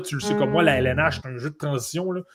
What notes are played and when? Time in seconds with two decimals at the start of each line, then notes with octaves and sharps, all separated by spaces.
0.23 G#3
0.68 F1